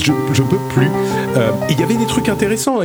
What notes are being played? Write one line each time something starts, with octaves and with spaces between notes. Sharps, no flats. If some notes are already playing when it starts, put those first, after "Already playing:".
Already playing: D#3
C3 G4
C3
G3 F#4
G4
C3 A4
A#4
C3 D5
D#5
C3 A4
A4
D#2